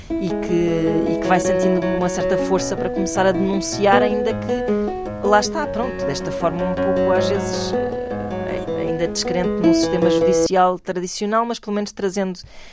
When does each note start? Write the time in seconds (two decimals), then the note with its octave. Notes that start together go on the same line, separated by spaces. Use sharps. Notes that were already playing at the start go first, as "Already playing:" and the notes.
0.10 E4
0.30 G#3
0.49 G#3
0.67 E3
0.87 G#3
1.06 E4
1.24 F#3
1.45 F#3
1.63 E4
1.82 F#3
2.01 F#3
2.20 F#3
2.39 C#4
2.58 B2
2.77 B3
2.96 E4
3.15 B2
3.34 E4
3.53 E4
3.72 B2
3.92 B3
4.10 B3
4.30 G#2
4.49 B3
4.68 G#3
4.87 F#4
5.05 G#2
5.25 B3
5.44 G#3
5.64 F#2
5.83 F#3
6.01 F#2
6.20 F#2
6.40 F#2
6.59 F#2
6.77 F#2
6.96 F#3
7.15 G#2
7.35 F#3
7.53 G#2
7.73 B3
7.92 B3
8.11 G#2
8.31 F#3
8.48 G#2
8.67 E3
8.87 B3
9.06 G#3
9.25 B3
9.44 G#3
9.64 E4
9.83 E3
10.02 E3
10.21 E3